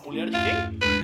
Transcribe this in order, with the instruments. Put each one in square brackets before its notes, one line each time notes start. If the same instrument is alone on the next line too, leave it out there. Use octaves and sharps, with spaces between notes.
[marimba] A3 C#4 E4
[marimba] E2 G2 [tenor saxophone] F4
[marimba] D#2 G#3 D4 [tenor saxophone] B4